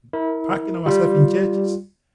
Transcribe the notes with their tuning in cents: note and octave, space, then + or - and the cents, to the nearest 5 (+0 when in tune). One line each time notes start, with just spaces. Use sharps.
E4 -30 A#4 +0
G3 +0 F4 +0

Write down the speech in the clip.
parking ourselves in churches,